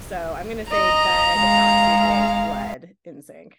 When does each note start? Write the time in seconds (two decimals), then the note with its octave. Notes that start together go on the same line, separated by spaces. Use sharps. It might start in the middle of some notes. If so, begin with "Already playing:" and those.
0.72 D#5 A#5
1.35 G#3 F5